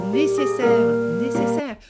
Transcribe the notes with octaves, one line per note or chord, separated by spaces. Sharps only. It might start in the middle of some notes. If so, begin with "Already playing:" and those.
Already playing: A#2 G3 A#3
G4
G#4
A#2 G3 A#3 A#4
A#2 G3 A#3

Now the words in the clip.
nécessaire, nécessaire